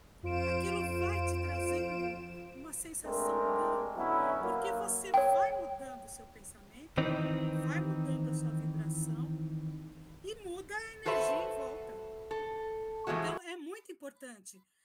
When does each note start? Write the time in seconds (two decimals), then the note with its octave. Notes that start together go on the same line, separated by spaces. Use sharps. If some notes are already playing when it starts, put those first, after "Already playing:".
0.23 F2 F4 C5 D7 E7
3.05 G#3 A3 C4 D4 G4 A#4
3.97 D3 F#3 B3 C#4 E4
4.42 F#3 A#3
5.14 C#5 G5
6.98 D#3 E3 C4 D#4
11.05 F#4 A4 B4 C5 E5
12.31 A4
13.07 A2 E3 F3 G#3 F#4